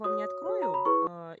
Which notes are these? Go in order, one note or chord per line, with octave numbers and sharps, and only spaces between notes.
F#4 C#5 D#6
F#4 C#5
A#5
B5
E4 G#4 B4 C#6